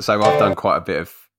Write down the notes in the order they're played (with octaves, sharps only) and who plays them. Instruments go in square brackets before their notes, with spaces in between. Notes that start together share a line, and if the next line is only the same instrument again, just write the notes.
[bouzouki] D3 A3 C4